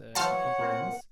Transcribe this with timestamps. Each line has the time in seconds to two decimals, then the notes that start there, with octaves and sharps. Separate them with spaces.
0.15 E3 F#3 C5 C#5 F5 F#5 A5
0.59 A#2 A#3 C4